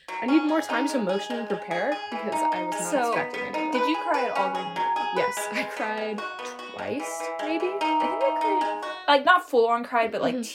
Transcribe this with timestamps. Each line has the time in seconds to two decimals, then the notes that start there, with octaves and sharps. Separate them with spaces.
0.08 F#3
0.28 C#4
0.49 G#4
0.70 D#4
0.89 G#3
1.09 G#4
1.30 G#3
1.50 G#3
1.71 G#4
1.92 G#4
2.12 E3
2.32 D#4
2.52 D#4
2.72 G#3
2.92 D#4
3.12 B3
3.34 B3
3.54 D#4
3.74 B4
3.94 G#4
4.14 B4
4.35 C#4
4.55 G#4
4.76 F#3
4.96 G#4
5.16 B4
5.37 G#3
5.57 G#3
5.77 B3
5.97 G#3
6.18 F#4
6.39 B3
6.59 F#4
6.79 G#3
7.00 E3
7.20 E3
7.39 G#3
7.60 E3
7.81 D#4
8.00 E3
8.21 D#4
8.41 D#4
8.61 G#3
8.83 F#4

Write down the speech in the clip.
I need more time to emotionally prepare because I was not So, expecting any of that. Did you cry at all during the movie? Yes, I cried twice, maybe. I think I cried, like not full on cried, but like Mhm.